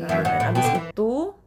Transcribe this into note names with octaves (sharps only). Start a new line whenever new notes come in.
F#2 E5
G2 F#5
A2
B2 G5
D3
E3